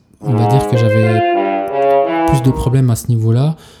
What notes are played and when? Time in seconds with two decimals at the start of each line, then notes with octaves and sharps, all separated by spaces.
0.22 G#2
0.72 C5
1.03 F4
1.33 G2
1.69 C#3
2.04 E3
2.39 D#3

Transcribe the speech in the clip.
on va dire que j'avais plus de problèmes à ce niveau-là